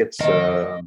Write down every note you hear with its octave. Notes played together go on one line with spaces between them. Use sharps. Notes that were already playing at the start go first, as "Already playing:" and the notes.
D#3 D#5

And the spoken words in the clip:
it's uh,